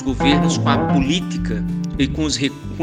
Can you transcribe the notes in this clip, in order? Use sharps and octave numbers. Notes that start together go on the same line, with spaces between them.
D3
E3
F3
E3
A2
A#2
E3
F3
F3
E3
D3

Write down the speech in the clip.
governos com a política e com, os, com